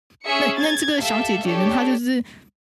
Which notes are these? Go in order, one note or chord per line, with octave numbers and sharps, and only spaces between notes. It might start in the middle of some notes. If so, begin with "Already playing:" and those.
C#4 G#4 E5 C#7
G#6 A6
G4 A4 E5 F5
D4 G4 A4 C#5